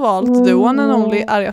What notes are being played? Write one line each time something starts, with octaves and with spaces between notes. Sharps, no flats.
B3
A3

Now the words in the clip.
valt the one and only arga